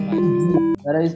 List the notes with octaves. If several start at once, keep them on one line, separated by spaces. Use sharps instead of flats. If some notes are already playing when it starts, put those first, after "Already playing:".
Already playing: D#3 G3
E4
F4
E4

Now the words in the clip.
mais. Era,